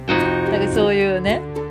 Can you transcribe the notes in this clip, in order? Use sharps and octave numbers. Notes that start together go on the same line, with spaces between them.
F2 D#4 F#4 G5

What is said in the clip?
なんかそういうね